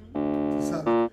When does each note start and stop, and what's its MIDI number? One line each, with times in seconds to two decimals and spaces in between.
0.15 0.76 38
0.86 1.04 46